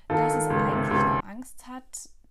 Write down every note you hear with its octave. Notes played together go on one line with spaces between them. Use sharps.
D#3 F4 A4
D#3
C#2
C3
C#2